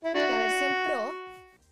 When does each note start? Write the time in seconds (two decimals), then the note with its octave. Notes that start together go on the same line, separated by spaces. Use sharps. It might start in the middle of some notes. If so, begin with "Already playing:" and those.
0.05 E4
0.15 D4 F#4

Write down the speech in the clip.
la versión Pro